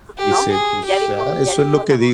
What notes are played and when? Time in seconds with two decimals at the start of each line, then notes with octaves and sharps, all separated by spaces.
0.18 G4
0.52 G#4
0.85 G4
1.17 G4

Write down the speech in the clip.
Dice, pues, Ya o dijo- sea, ya eso es lo que abogada.